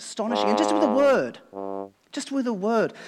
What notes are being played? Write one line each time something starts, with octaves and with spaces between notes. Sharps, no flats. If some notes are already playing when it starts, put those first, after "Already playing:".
G#2
G2